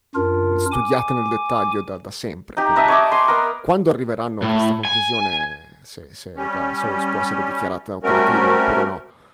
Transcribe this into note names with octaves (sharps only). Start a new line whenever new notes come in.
F#2 D4 F4 A#4
G#5 D6
D#4 G4
B4 D#5 E5 A5
C#5 D#5 D6
G#5 C6
B3 A#4
A2
G#5
G3 C#4
G3 A3 C4 C#4 F#4 A#4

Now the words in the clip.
studiate nel dettaglio da, da sempre, quindi quando arriveranno a questa conclusione, se, se, la Soyuz può essere dichiarata operativa oppure no,